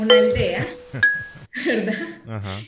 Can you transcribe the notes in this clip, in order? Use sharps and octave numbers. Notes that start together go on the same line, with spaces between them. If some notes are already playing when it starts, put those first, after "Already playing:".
B4
G#6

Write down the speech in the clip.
una aldea, ¿verdad?